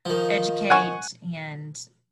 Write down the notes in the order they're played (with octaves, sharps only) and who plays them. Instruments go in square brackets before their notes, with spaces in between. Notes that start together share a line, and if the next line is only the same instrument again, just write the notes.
[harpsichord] D#3 F3
[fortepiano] F#5 G#5 C#6